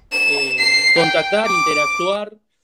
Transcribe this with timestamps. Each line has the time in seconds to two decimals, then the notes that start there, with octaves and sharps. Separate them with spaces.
0.12 E7
0.59 C7
0.98 G5
1.45 D6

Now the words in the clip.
eh, contactar, interactuar,